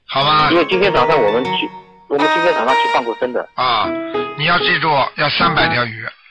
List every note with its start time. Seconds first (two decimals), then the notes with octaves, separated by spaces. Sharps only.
0.21 G#3
0.39 C4
0.55 C#5
0.72 A#3
0.84 D#3
0.97 B4
1.11 F#4
1.28 A5
1.45 F#3
2.18 D#4
2.68 A#4
3.84 E4
4.14 G#4
4.60 G#4
5.40 C2
5.60 E3